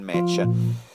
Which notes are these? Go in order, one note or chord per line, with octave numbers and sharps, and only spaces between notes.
F3 F4
A#2